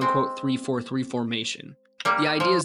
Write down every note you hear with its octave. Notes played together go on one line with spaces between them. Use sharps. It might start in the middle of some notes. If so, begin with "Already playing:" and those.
G#3 C4
G3 A#3
F3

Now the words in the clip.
unquote 3 4 3 formation. The idea is